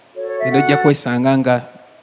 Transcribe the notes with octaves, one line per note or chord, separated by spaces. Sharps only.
F#4 A4 C#5
C#5
E5
F#5